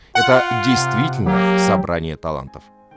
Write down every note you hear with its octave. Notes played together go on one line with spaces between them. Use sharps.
F4 F#5
C3
F#3 A#3 G4